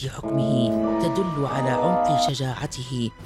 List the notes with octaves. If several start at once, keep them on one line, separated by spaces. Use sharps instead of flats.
A2 G#3
A#4 D5
B3 D#4 G#4 D5
D#5 F5 A5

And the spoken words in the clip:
حكمه تدل على عمق شجاعته